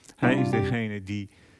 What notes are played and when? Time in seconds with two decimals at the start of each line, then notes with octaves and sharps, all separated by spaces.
0.23 C3 G3 D4 E4
0.38 F4
0.53 G4